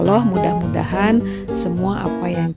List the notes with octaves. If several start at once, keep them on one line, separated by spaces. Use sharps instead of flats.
C#3
G#3 C#4 G#4
A#2
G3 B3 D#4
G3
A#3 C#4 G4
B2
A#3 C#4 E4
E3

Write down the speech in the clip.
Allah mudah-mudahan semua apa yang